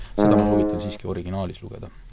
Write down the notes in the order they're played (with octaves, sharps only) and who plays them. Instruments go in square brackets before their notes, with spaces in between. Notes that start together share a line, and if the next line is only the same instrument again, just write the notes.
[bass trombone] G#2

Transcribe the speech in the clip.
seda ma soovitan siiski originaalis lugeda,